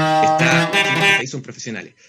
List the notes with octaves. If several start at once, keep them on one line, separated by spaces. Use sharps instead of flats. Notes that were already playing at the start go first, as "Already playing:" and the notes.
Already playing: D#3
E3
E3
G3
G3
E3
G3